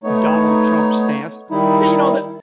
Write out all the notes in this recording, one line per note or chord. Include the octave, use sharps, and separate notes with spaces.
A3 B3 D#4 C#5
D#3 G3 D#4 E4